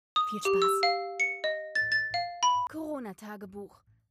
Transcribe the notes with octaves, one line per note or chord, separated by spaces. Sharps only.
D#6
G4
E6
F5
C#7
D#5
A6
A6
F5
B5